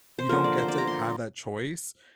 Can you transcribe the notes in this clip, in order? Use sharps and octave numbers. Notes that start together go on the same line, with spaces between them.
C5
D3 F3 A#3 A#4
D5
C5
D5
A#5
C6